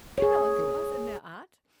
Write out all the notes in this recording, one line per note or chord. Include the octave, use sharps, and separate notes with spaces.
G#4 C#5